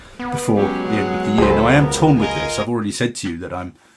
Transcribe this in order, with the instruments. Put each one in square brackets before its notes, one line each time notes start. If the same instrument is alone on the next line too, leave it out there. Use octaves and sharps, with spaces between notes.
[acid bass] B3
[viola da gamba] F#3 G#3 [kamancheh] C#4 G4
[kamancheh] G#4 F#5
[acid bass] C#2 [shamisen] G#4 C5 [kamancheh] A4 B5
[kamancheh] B3 A#4
[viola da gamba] F4 A#4 D#5 [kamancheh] G#5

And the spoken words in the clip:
before the end of the year. Now I am torn with this. I've already said to you that I'm,